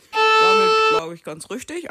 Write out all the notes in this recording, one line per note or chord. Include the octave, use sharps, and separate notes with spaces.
A4